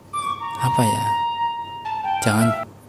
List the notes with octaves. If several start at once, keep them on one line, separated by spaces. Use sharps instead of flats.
D6
C#6
A#5
A#5
A5
G5
F5
E5